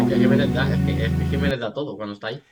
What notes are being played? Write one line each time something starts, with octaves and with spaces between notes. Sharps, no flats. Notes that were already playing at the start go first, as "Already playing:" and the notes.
Already playing: B2 G#3 B3 F4 F#4
E2 C#3 F#3